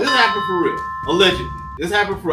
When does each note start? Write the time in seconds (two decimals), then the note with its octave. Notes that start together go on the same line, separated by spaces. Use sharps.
0.07 C6 E6 A6